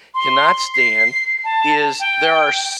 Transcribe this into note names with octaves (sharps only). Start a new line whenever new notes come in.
C6
C7
A5
G5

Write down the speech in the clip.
cannot stand. Is there are